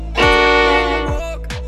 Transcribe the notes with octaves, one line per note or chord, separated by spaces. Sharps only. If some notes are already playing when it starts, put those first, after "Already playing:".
D4 F#4 A#4